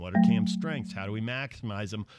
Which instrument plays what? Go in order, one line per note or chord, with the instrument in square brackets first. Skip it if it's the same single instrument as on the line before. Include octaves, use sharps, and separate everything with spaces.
[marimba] F#3 A3